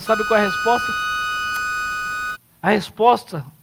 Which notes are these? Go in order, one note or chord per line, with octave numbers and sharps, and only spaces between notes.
D#6 F#6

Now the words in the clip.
Sabe qual é a resposta? A resposta,